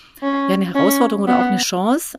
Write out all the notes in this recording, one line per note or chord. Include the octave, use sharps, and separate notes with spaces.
C#4
C#4
B3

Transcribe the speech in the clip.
ja eine Herausforderung oder auch eine Chance.